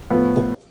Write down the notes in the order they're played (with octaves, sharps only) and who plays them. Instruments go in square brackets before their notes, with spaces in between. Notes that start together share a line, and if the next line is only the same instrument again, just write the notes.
[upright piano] A2 F3 A3 [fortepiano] B3